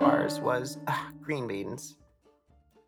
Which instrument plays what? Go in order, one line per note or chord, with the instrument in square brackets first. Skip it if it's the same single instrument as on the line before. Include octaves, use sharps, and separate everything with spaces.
[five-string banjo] D#3 F#3 C#4 D4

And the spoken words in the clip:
ours was ah, green beans.